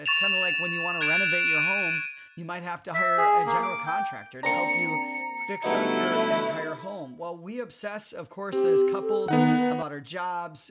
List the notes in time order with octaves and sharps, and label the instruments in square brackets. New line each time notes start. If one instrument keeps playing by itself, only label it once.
[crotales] C#6 A6 E7 F7
F#6 G#6 D7 E7
D#7
[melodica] E5
G#4
A#3
D6
G5
[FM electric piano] A#3 C4 D4 [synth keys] A#5 C#7
[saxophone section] D3 F#3 A3 [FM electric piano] G3 B3 D#4 [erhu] E4
[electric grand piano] C4 [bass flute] G4
[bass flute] A4
[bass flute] D#3 [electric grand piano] B3 D#4 F#5
[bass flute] B4